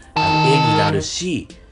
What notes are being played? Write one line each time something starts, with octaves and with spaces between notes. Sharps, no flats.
D#3 A#4 A5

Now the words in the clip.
あの、絵になるし、